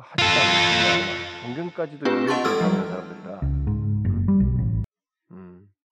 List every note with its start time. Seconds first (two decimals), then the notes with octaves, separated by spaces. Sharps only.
0.19 F4 A4
2.05 C4 D4 F4 G4 G#4 B4
2.27 D#5 F#5 A5 C6 C#6 A6
2.44 G#3 A4 C6 E6 F6
2.61 F3 G3
3.42 C#2
3.67 G#2
4.05 F#1
4.28 G3
4.40 B1
4.59 A1